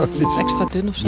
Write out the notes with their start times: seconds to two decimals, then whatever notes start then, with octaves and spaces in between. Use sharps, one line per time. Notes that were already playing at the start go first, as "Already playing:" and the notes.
Already playing: F3
0.14 D3
0.24 A5 C6
0.35 B3
0.46 C6